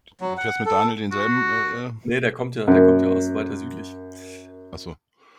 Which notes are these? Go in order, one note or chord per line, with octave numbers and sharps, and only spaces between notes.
F#3
F#5
A4
F#4
F#2 A#3